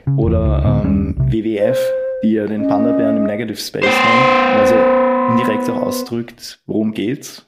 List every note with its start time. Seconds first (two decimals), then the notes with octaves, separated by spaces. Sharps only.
0.07 C#3
0.23 F#1 E2
0.45 C#2
0.64 C#2 A2 D3 B3
0.84 F#1 D#2 G3 C#4
1.17 B1 C3
1.58 C5
2.59 C#4 D#5
3.83 B3 C5